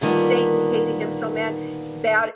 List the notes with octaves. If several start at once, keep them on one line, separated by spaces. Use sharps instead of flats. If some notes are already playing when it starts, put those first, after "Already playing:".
A#2 D3 D#3 G3 A#3 B3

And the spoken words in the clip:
Satan hated him so mad, bad.